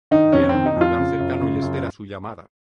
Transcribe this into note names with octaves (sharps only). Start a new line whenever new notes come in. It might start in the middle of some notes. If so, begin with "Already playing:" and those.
D#3 D#4
F2 C#4
D#3 C4
D#4
F2 F4
C#3
F#2
C#3
F#2